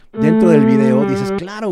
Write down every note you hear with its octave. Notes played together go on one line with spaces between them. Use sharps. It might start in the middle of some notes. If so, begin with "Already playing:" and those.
A3
G3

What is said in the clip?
dentro del video, dices, claro,